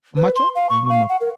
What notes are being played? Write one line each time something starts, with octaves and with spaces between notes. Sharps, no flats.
B4
C6
F5
C#6
F5
F#5
A#4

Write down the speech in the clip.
Macho, Sí. no me acuerdo.